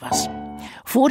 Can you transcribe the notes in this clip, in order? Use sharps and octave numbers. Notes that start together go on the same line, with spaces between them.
D2 F#5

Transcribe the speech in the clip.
was. Vor